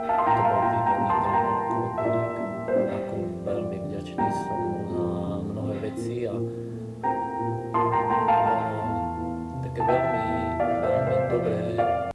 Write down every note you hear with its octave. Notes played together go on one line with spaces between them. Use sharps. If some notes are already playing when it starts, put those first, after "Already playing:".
Already playing: A#3 E5 G5
F5 A5
C6
A#2 G5 A#5
F5 A5
A#2 G5 A#5
G5 A#5
G3
A5 C6
A5
A#3 G5 A#5
A#2
E5
A#2 D5
G3
C5
G3 D5
F2
F2 D5
D3
G3 G5 A#5
F2
F2
D3
C4
A#2
A#2
A3
C4 G5 A#5
A#2
A#2 A5 C6
G5 A#5
A3 G5 A#5
F5 A5
E3 F5 A5
E2
E2
C3
A5
E3 E5 G5
E2
E2 D5 F5
C5 E5
C3
C5
F3 D5
F2
D5 F5